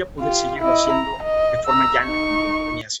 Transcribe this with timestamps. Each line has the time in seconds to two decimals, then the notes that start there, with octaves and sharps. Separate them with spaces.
0.20 F4 G4
0.59 E4 D#5
0.92 A#5
1.23 D#5
1.66 A#5 E6
2.03 D#4 C#6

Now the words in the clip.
a poder seguirlo haciendo de forma llana como